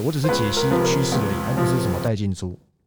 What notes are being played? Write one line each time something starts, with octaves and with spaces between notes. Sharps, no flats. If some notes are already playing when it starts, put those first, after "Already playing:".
C5
C#2 B4
A#4
C3 F3 B4
A#4
C#2
C3 F3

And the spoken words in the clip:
我只是解析趋势而已，还不是什么带进出，